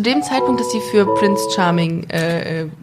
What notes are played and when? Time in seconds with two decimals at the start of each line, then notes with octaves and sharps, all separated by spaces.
0.13 F#5
0.22 G#5
0.29 A5
0.37 F#4 B4 B5
1.06 E4 A4 C#5 B5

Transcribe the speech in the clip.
dem Zeitpunkt, dass die für Prince Charming äh, äh,